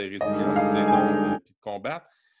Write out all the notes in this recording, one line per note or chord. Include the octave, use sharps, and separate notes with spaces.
G2 D3 G#3 D#4 G#4 D#5
F5
G#5
G5